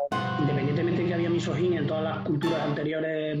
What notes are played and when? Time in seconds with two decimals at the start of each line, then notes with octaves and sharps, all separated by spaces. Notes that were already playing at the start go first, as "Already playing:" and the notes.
0.12 G2 B2 F3 G3 F4 C5 F#5 D#6
2.43 B2 G#3 C#5 E5 A5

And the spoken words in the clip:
independientemente de que había misoginia en todas las culturas anteriores,